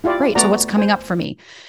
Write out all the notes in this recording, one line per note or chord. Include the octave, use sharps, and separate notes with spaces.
E4 F4 G4 D5
A3 B3 F#4 D5 A#5
C5 G#5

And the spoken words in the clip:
Great. So what's coming up for me?